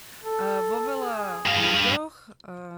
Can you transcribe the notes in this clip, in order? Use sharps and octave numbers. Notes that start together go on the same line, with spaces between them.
A4
G#4
G2 F5